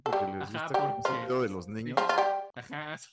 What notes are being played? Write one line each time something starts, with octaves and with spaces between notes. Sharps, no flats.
A4
G3 G4
G3 G4
F3 F4
F3 F4
F4
G3 G4